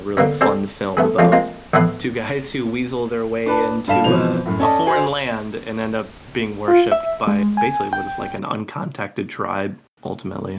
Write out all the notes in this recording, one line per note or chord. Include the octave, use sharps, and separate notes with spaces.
D3 A#3 B3 C#4
C4 G4 A4 C5 D5 G#5
A3 B3 G#4
F3 G#3 A3 C4 C#4 F4
G#3 A#3 C4 F4
A#1 A2 E3 B3 B4 C6
D4 B4 A5
G2 A4 F5 B6 E7
B2 E3 F3 C4 F7
F#2 A2
C#4 A4 D5 D#5 A5
F#4 G#4 C5
F4
E5
G#3
G#5
G5